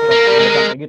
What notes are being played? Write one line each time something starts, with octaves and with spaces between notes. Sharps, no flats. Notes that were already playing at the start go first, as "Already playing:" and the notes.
Already playing: A#4
A#3
G3
G#3